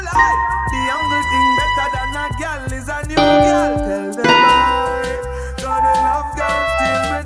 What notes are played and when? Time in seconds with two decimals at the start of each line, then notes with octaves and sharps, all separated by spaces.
0.15 A#5 C6 A#6
0.72 B5
3.17 D4 G5
4.24 B4 A#5
5.71 A5
6.40 C#5 E5
6.77 G5